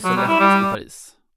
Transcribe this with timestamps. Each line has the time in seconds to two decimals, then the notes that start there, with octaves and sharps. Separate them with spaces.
0.04 F#3
0.16 G3
0.28 E4
0.40 G3